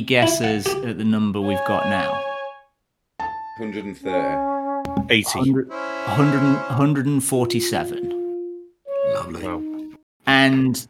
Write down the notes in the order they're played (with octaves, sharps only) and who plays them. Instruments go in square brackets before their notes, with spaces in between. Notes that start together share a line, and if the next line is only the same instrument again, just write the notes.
[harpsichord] E4
F#5
G4
[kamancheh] C#5 G#5
[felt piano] A5
[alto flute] C#4
[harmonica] C#4 E4 C5
[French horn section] F4
C#5
D#4